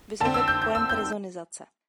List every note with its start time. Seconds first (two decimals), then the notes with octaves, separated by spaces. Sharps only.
0.20 D3 C4 A5
0.34 E6
0.48 G6
0.62 G6
0.75 E6
0.89 G6